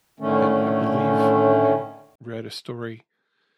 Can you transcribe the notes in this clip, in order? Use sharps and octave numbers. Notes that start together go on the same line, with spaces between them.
A2 D3 D#3 A3 C#4